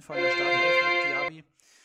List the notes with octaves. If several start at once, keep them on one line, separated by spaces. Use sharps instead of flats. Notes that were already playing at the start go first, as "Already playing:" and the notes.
F4 C5 C7 D7